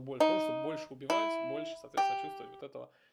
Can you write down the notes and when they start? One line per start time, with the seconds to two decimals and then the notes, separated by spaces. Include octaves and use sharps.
0.20 D#4
1.10 E4
1.97 G4